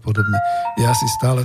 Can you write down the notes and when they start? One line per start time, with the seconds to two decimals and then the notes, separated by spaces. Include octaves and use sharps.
0.17 F6
0.33 F5
0.65 A#5
0.88 A5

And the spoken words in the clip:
podobne. Ja si stále